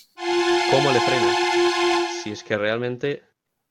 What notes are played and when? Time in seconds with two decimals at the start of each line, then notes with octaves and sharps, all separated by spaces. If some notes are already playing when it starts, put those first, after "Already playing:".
0.15 F4 F#5 G#5 A5 C6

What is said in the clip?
¿Cómo le frenas? Si es que realmente